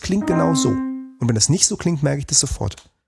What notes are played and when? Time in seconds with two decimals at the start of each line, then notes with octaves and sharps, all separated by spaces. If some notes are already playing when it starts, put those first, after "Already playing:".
0.21 D#4
0.31 C4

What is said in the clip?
klingt genau so. Und wenn das nicht so klingt, merke ich das sofort.